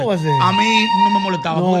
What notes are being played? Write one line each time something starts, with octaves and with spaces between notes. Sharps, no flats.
A#5